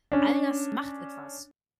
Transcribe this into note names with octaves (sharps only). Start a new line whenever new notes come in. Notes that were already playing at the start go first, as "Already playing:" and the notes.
C#4 D4